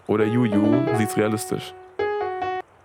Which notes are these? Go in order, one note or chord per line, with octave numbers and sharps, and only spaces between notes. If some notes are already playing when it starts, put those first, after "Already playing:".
G#4
D4
D4
E4
G#4
F#4
G#4
F#4
F#4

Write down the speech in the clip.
Oder Juju, sieht's realistisch.